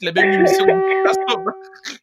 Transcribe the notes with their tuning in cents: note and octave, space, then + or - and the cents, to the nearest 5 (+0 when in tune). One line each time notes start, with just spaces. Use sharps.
G4 -40